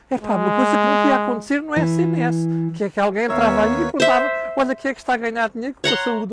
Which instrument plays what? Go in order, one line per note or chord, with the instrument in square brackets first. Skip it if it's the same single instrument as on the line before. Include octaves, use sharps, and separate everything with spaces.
[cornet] G#3
[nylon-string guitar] E3
[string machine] D#2 B4 B6 [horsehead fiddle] B3 [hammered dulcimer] A#4 E5 F5 [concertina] C#5
[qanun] C5 E5
C#5 F#5 A#5 C6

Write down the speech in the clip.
é pá, uma coisa que nunca ia acontecer no SNS, que é que alguém entrava aí e perguntava: olha, quem é que está a ganhar dinheiro com a saúde